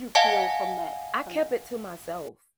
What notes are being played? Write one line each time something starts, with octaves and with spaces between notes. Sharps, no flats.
D#5 F5 F#5 G#5 A5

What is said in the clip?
you feel from that i from kept that? it to myself